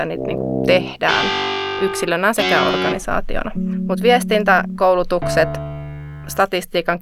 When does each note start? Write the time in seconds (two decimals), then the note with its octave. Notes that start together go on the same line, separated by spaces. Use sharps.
0.14 C2
1.09 G4 A4
2.39 C#4 F#4
3.55 F#3 A3
5.22 D2